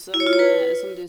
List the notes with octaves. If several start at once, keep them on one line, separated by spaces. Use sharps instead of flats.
E4
C#5
F4
C#5
B4